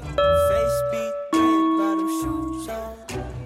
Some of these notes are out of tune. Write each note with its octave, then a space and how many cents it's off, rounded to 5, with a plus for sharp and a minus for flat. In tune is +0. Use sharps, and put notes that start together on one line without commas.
D5 -35 E6 +0
E4 -35 C#6 -5